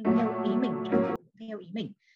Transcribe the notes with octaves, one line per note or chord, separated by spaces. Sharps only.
A#2 F#3 A3
A2 F#3 A#3 C#4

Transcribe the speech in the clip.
theo ý mình trả muộn cũng theo ý mình.